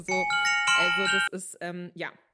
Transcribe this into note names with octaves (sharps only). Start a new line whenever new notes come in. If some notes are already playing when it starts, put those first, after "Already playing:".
G#5 C#7
F6 F#7
A#6 C#7 F7
C6 F6 D7 E7 F#7
A5
F6 G6 F7 G7